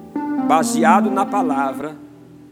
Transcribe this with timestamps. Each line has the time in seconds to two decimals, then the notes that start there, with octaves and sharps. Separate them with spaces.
0.16 D4
0.38 C4
0.61 A#3
0.82 A3
1.06 C4
1.28 C4
1.51 C4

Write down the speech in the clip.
baseado na palavra